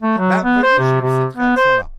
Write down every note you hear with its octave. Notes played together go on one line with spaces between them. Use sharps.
A3
F#3
B3
C5
C3
C3
B3
C5